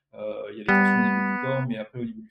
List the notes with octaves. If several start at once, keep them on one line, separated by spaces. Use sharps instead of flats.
G3 B3